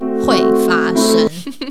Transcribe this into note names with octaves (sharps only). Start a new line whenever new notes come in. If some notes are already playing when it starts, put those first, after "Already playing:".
Already playing: A3 C4 F#4
A3 C4 F#4
A3 C4 E4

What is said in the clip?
会发生。